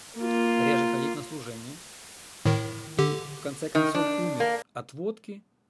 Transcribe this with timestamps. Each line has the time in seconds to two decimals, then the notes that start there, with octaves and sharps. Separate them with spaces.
0.19 A#3 F4
2.45 A2 D#3
2.99 D3 G4
3.75 D#3
3.95 D4
4.40 A#3